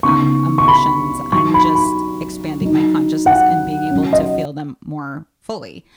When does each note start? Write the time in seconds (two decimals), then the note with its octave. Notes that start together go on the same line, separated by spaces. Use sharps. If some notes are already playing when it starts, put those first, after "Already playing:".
0.03 C#3 B3 D#4 C#6
0.58 C#6
0.68 B5
1.32 F#3 D#4 C#6
1.54 B5
1.75 B5
2.61 F#3 D#4
3.26 F#5
3.91 F#3 C#4
4.13 D#5